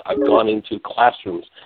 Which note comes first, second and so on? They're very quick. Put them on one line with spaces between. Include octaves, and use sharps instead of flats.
G#4 D4 C#5 F#4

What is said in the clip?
I've gone into classrooms